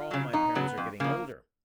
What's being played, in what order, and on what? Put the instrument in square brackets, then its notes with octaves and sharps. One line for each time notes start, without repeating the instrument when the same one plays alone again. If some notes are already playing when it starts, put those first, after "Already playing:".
Already playing: [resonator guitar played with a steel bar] F4
C#3 F#3
F2 D#4
C#3 F#3 B3
F2
C#3 F3 A#3